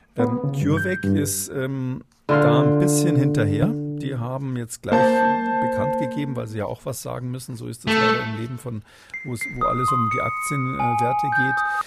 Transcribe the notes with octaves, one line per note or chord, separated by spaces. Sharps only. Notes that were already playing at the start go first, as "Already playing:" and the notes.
B3
C#3
G2
G6
G2
D3 F4 F5
A#3 C5 A5 G6
A3
C7
C7
D#6
C6
C#7
G#5
G#5
G6
D#6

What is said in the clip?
Ähm, CureVac ist ähm, da ein bisschen hinterher die haben jetzt gleich bekannt gegeben, weil sie ja auch was sagen müssen. So ist es leider im Leben von, wo alles um die Aktienwerte geht,